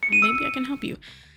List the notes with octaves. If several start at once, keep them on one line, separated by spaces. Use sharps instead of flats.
C#7
D#7
E6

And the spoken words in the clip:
Maybe I can help you.